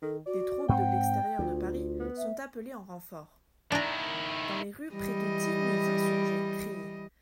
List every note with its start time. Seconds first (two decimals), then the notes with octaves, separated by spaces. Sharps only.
0.03 D#3 A4
0.26 F#4 D5
0.69 G#2 C4 F#5 G5
1.39 D2 F4
2.00 B3
2.18 E5
3.72 D#3 D4 E4 A#5
4.92 E3 G3 D#5